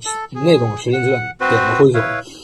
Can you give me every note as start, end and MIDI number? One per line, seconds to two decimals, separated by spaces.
0.05 0.25 69
0.35 0.80 68
0.93 1.31 78
1.40 1.80 60
1.40 1.80 66
1.40 1.80 71
1.40 1.80 72
1.94 2.19 64
1.94 2.19 71
1.94 2.19 73
1.94 2.19 77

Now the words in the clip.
那种时间节点的灰熊。